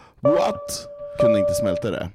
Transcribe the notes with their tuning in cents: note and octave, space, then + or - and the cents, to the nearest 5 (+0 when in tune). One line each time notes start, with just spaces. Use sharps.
D5 -25
D5 -5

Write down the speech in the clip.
what? Kunde inte smälta det.